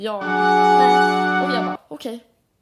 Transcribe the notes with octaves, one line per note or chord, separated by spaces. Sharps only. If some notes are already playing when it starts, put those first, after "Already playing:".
F#3 D4 G#4 F#5